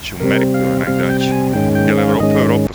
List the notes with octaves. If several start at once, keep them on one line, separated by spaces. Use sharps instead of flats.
C3 G3 C4 A#4
F5
C3 G3 C4 F5
G5
G5
G#5
G#2 D#3 G#3 C#4 G5
G5
F5
G#2 D#3 G#3 C#4 D#5